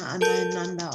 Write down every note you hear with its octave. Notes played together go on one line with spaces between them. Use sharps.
A4 A#4 A5 G6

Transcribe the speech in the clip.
aneinander,